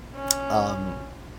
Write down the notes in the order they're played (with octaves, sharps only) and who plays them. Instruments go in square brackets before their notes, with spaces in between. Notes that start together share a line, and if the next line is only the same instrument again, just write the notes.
[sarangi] C#4